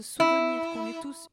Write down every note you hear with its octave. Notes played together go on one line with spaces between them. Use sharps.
E4